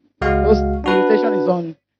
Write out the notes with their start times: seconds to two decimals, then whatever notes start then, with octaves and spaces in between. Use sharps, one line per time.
0.21 C#2 G#3 F#4 F5
0.84 D4 F#4 B4